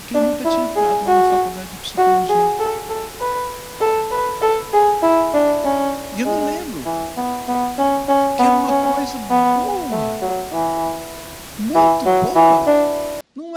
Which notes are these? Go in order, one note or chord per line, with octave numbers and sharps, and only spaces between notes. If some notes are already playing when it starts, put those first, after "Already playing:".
D4
E4
G#4
F#4
F#4
G#4
A4
A4
B4
A4
B4
A4
G#4
E4
D4
C#4
G#3
E3
B3
B3
C#4
C#4
B3
C#4
B3
A3
F#3
E3
E3
F#3
E3
D4